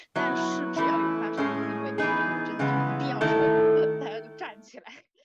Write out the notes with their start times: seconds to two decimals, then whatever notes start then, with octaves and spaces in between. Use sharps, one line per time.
0.16 F#3 B3 E4
0.76 E3 A3 C#4 E4
1.37 A2 G#3 C#4 G#4
1.98 E3 B3 D#4 G#4
2.59 C#3 E3 G#3 B3
3.21 D#3 A3 E4 A4